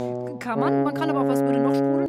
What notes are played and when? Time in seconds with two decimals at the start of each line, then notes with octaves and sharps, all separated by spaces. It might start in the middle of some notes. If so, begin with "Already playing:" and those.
Already playing: B2
0.55 C#3
0.94 C#3